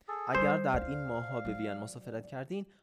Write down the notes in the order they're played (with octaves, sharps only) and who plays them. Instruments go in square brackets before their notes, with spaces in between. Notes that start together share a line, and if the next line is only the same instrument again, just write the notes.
[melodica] G#4 A4
[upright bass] G3 [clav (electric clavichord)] C5
[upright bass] D2 [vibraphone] D5 [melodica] F5
[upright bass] F#3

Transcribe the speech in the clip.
اگر در این ماهها به وین مسافرت کردین